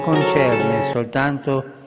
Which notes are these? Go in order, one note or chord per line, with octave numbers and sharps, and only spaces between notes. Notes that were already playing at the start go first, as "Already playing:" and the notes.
Already playing: C#3
F#3 A#4
A4
C#3
A4
C#3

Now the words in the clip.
concerne soltanto